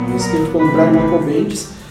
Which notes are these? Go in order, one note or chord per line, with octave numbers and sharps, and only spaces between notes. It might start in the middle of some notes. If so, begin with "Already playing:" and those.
Already playing: A#2 F#3 B3
A#4
C3 F3 A3 B4
B4